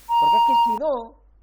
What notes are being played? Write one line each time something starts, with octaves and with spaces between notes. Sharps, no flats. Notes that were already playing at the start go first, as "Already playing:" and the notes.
A#5